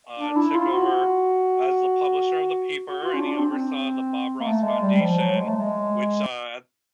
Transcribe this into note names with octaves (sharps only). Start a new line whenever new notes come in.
D4
E4
F4
F#4
F#4
F4
C#4
D4
C4
A#3
A3
G#3
G3
F3
F#3
G#3
A3
G#3